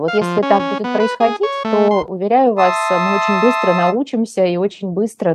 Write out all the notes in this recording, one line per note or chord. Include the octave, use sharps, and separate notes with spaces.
F5
F3
C#4
C#4
B3
B4
G#4
C#5
A3
C6
E5 A5 C6 D#6